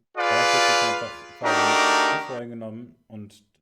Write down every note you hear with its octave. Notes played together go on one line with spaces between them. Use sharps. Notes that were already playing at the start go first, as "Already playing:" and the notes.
F4 G#4 B4 D5 F5
A3 D4 D#4 F#4 G4 A#4